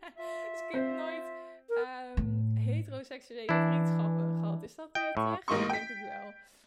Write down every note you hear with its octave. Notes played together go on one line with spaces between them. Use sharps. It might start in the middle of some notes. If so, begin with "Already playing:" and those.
F4 E5
C4 C5
A#4
A2
E3 D4 E4
D#5 G5
A2 C#6
A1 G#2 A#3 D#5 C6 C#6
G5 B6